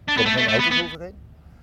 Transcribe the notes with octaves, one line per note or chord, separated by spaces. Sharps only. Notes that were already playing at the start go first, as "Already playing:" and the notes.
D4
B3
A3
A3
A3
B3
B3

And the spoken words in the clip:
Er komen geen auto's overheen.